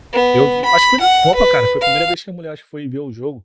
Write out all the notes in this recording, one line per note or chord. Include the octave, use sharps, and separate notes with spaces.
B3
B5
F#5
B4
F5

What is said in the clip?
eu acho que foi na Copa, cara. Foi a primeira vez que a mulher acho que foi ver o jogo.